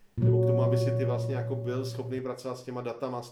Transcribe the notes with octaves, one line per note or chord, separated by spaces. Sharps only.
A#2 F#3